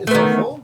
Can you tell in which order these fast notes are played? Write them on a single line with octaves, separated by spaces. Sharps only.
A3 B3 D#3